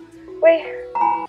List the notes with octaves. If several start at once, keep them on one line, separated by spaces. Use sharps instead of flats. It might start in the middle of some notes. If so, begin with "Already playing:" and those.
Already playing: E4
F#4
B4
A#5
E4 G#5 B5